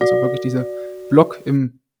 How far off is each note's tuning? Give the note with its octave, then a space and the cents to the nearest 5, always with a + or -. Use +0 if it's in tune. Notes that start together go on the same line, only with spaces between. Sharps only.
F#4 +0 D5 +0